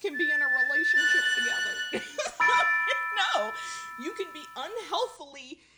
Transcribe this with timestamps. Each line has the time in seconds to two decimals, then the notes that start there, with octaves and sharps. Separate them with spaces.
0.14 A6
0.97 F#6
2.40 B5 E6 A6 D7